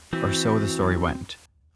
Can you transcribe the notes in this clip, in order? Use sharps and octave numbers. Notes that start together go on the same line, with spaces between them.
E3 C4 F#4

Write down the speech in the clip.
or so the story went.